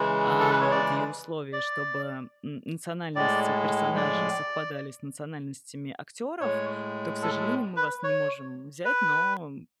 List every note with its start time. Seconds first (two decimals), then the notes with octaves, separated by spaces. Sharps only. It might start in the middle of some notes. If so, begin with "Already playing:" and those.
Already playing: C#3 E3 G#3
0.40 A4
0.50 B4
0.61 C#5
0.71 D5
1.53 D5
3.15 A2 G#3 D5
3.97 D5
6.41 A2 G#3 C#5
7.23 A4
7.76 B4
8.04 C#5
8.85 B4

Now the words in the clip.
а, это ее условие, чтобы национальности персонажей mm-hmm. совпадали с национальностями актеров, то, к сожалению, мы вас не можем взять, но